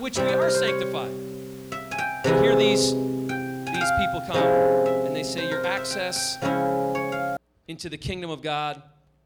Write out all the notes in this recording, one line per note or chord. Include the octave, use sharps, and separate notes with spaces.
C3 G3 C4 E4 G4
G4
A#4
C5
C#5
E5
G#5
G5
C3 E3 G#3 E4
G5
G#5
G5
F5
C3 F3 G#3 C#4 E4
E5
C5
A#4
C5
E5
G5
G5
C#3 F3 G#3 C#4 E4 E5
C#5
F5